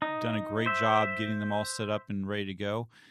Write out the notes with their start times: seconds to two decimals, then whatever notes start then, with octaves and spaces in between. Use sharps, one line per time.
0.02 D#4
0.66 C5 E5